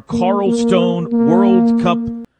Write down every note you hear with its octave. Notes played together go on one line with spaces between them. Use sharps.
A#3
A#3
A#3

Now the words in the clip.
Carlstone World Cup